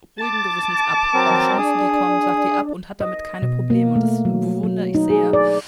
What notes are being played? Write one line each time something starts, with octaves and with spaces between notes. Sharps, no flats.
A5 D6 A6
F#3 C4 A#4
D4 G#4 D#6
D#5
B2
A#3
A3
F#3
F#3
D#4
G#4
D5